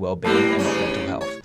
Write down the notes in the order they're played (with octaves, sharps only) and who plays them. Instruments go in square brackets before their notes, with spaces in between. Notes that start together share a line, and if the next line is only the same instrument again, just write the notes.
[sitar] A#2 G3 A#3 [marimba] A3 E4 G4
[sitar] G2 C#3 C#4
C#5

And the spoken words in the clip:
well being and not mental health.